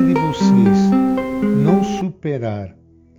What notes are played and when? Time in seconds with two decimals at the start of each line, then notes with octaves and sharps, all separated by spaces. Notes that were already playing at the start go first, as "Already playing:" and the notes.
Already playing: C4
0.16 A#4
0.40 G3
0.66 G4
0.92 C4
1.18 C5
1.42 G#3
1.68 G4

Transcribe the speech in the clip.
de vocês não superar